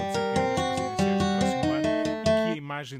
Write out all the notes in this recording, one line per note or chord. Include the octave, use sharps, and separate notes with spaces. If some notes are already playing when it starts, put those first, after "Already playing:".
Already playing: G3
A#4
C4
F#4
F#4
G3
F#4
C4
D#4
A3
A3
A3